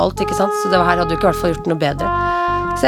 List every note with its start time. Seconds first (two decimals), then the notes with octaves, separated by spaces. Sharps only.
0.18 G#4
1.99 F4